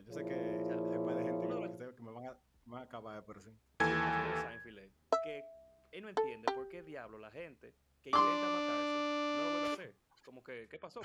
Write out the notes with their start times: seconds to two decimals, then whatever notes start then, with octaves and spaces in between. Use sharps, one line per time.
0.10 A#2 F3 E4 G#4 C#5
3.80 D#2 E3 A4 G#5 G#6
5.12 E5
6.17 A4
6.47 G4
8.13 D4 C6 D6